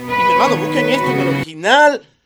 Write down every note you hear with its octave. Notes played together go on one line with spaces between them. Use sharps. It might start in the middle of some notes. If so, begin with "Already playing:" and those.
Already playing: B2 B3
B4
D#3 B3 C#5
B4
C#3 F#3 B3 F#4